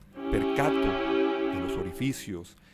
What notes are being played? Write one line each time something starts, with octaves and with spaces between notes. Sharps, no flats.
C#4 E4 G4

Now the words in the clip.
percato de los orificios,